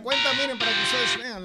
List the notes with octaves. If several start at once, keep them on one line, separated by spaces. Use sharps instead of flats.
B4 A#5
F4 G4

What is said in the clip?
cuenta, miren, para que ustedes vean,